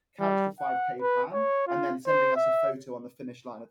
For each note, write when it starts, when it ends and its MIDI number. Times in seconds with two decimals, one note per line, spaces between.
0.20 0.47 55
0.61 0.94 78
1.01 1.23 71
1.33 1.67 73
1.67 1.93 65
2.07 2.32 72
2.36 2.70 76